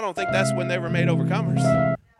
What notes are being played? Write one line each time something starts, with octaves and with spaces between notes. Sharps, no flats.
F5
C3 G#3 E5
C3 E3 A3
C3 G#3
F5
E5
F5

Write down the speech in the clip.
don't think that's when they were made overcomers.